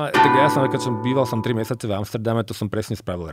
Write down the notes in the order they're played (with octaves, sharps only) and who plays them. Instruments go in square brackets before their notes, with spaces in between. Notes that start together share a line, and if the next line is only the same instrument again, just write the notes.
[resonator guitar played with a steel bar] A2 D4 F#4 G4 B4